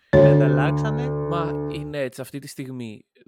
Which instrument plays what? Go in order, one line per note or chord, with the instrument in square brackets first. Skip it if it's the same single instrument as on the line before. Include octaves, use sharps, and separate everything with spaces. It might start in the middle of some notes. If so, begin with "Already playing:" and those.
[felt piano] D2 [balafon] C#5